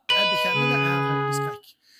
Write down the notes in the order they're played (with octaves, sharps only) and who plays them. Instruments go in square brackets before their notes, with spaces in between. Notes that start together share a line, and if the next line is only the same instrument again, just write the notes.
[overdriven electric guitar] B4 [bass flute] D#5 [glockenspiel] F#7
[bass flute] C#3 [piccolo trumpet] G#4